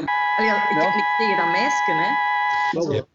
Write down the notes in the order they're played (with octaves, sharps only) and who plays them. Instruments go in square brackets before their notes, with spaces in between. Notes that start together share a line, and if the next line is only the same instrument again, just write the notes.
[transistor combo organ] G#5 B5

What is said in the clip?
niet. Allee, ik Ja. heb niks tegen dat meisje, hè. Ja.